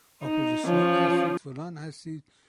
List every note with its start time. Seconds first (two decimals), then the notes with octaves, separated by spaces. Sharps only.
0.24 D#4
0.65 F3 C#4